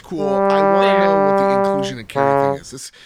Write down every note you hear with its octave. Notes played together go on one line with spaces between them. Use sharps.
G3
C#3